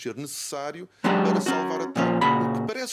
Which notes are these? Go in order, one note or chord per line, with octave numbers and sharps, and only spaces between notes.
F#3 G#3 C#4 D4 F#4 G4
C#4 F#4
A#2 F3 C#4
A#2 C#3 F#4 B5